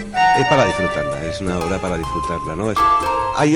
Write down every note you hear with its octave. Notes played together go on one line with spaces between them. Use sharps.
F#5 A#5
D5
G#4
C6
E4 A4 F5 D6
A#4 C5